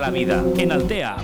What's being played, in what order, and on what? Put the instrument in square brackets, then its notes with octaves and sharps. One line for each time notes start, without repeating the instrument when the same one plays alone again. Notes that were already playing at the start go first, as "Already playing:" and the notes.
[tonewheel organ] F3 F#3 C4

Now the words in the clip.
la vida. En Altea,